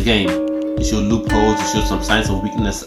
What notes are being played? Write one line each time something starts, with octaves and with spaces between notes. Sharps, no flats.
D#4 C#5
D4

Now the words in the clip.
game. They showed loopholes, they showed some signs of weakness